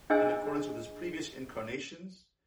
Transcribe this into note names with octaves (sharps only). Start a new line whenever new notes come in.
D4 G#4 C5 D#5 G#5 E6